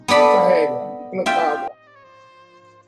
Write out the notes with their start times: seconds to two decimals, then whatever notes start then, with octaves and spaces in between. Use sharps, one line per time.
0.08 B3 A4 D5 B5
1.26 F4 E5 G5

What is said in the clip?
Essa regra implantada.